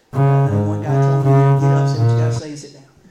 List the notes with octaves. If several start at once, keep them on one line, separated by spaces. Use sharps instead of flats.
C#3
G#2
C#3
C#3
C#3
A#2